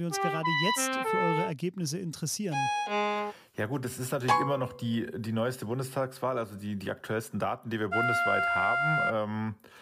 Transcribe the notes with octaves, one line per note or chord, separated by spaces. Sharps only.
G4
B5
C4
A4
G#5
G#3
B4 G#5 C6 C#6
F5